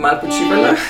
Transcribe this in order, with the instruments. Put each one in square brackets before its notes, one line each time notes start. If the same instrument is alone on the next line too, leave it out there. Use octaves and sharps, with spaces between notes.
[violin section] D4 G4 D5